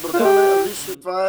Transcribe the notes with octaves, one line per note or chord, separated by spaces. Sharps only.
F4
A#3
G4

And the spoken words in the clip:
Брато, да. не, виж, това